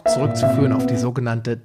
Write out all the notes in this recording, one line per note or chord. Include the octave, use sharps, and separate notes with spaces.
A#3 E5
A#2
C3 E5
C3
B3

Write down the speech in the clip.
zurückzuführen auf die sogenannte